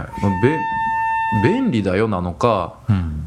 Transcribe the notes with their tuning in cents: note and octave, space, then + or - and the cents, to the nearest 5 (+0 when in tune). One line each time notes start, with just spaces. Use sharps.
A5 +35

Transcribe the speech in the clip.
まあべ便利だよなのかうん。